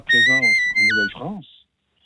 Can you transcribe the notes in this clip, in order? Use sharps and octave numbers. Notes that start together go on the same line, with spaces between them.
A#6
B6
C7
B6
C7
F#6